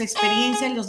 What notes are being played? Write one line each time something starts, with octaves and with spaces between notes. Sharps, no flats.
G#4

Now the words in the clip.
experiencias, los